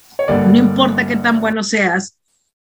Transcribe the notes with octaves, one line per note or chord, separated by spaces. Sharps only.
C#5
G1 G2 D3 A#3 D5